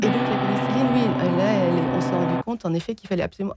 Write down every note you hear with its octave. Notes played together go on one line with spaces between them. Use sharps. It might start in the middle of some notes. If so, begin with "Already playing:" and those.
C3 B3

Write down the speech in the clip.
Et donc la pénicilline, oui, là, on s'est rendu compte en effet qu'il fallait absolument